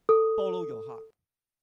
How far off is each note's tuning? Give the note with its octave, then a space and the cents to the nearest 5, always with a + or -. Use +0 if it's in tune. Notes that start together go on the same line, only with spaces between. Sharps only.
A4 +10 D#6 +0